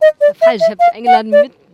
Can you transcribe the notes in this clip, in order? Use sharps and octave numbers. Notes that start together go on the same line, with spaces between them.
D#5
D5
E5
E5
F5
F#5
D5